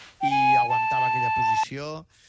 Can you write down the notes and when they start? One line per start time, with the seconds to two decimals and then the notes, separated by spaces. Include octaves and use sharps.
0.21 G5
0.30 G#5
0.69 A5